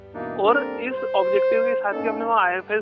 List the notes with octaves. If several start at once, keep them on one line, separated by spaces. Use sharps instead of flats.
B2 E3 A#3 D4 D#4
A#3 C4 D4 A4 A#4
C5
A#3 C#4 D#4 A4